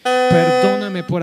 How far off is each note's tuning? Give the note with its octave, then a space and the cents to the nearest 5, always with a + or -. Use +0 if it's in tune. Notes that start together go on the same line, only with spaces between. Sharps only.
B3 +35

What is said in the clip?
Perdóname por